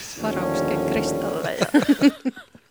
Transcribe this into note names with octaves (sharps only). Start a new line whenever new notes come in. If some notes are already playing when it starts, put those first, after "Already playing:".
D#2 A2 D3 F3 G3 C#4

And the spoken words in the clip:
Varovskin kristalleja.